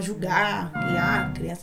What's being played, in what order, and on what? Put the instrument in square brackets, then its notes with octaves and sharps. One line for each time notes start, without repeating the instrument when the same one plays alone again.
[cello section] D#3
[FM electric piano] D2 [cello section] B2 D#3 F#3 [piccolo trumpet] F5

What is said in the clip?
julgar que ah, a criança